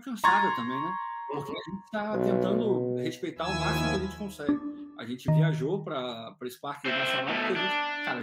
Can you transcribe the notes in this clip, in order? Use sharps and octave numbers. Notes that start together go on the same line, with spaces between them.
A#5 C6 C#6 G#6 A6
B1
B2
D#2 D#3 F3 E4 G#5 E6
D4
D#3
C4 E4
B2 A3
D4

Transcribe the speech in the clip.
cansada também, né? Porque uhum. a gente está tentando respeitar o máximo que a gente consegue. A gente viajou para esse parque nacional porque a gente, cara, a